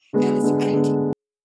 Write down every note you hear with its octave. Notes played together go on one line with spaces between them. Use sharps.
D3 G#3 B3
D3 G#3 B3
D3 G#3 B3